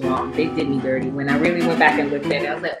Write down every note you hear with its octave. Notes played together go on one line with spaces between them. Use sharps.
E2 F4
B2 C4
A2
E3
A2 B3
A3
G3 B3
B3
C4
A2 D4
E3 E4
F4